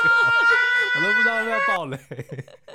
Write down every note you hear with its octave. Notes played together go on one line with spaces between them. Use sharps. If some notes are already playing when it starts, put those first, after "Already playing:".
Already playing: A#4
A#4
B4
C#5